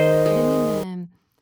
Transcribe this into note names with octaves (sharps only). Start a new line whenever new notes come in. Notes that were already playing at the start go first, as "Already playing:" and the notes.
Already playing: D#3 G#3 C5 D#5
G#3